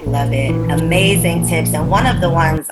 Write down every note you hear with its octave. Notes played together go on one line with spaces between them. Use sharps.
A#1
E3
A#1
A#1
F#1
F#1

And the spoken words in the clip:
love it. Amazing tips. And one of the ones